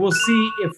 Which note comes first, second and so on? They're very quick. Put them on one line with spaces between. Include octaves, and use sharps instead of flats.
F#6 E7 F7 C#6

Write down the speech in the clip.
we'll see if